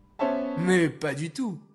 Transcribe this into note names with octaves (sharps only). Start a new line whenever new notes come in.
B3 C#4 C5 C#5 E5 A5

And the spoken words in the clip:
Mais pas du tout.